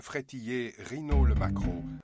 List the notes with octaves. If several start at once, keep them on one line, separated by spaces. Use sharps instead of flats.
C#2
G2 D3
D#3 C4